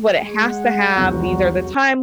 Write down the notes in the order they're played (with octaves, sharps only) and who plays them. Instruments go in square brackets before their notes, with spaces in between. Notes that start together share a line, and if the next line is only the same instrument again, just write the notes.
[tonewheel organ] G#3
[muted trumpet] F#5
[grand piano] E1 C2 G6 [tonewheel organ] F#3 [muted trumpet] F#4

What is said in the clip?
what it has to have. These are the time